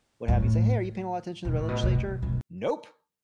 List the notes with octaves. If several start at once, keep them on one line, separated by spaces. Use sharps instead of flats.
A2
B2
A2
B2
B2
B2